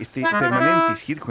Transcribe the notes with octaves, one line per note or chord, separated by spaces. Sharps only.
E4
G#3
F4
G3
E4